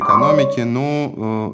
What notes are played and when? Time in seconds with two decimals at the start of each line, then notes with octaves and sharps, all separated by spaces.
0.01 D6
0.10 C#6
0.20 D5
0.29 C#5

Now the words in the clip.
экономики? Ну,